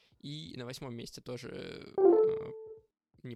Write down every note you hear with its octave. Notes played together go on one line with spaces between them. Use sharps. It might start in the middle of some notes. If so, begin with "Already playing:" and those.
G4
F4
A4